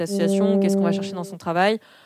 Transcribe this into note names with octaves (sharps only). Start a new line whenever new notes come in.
G3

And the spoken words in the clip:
association, qu'est-ce qu'on va chercher dans son travail?